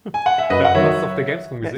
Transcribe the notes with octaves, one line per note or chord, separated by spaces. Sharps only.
G#5
F#5
E5
F#2 B4 D#5
F#5
D#3 F#3 C#5 E5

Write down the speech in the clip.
ja, du hast es auf der Gamescom Ja, gesehen.